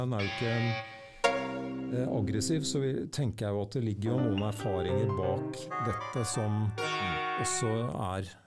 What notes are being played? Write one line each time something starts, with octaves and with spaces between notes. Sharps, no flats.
C#5 G5
C2 A#4 C#5 F5
G#2
D4
F7
G4
C3
C6
C3
D#3
F#4 G#4 C#5 D#5
C#5 D#5 F5 C#6
D5 B5 C6 D6
C#5 D5 F#5 D6
D#4 F#4 A5 D6
D#3 F#4 A#4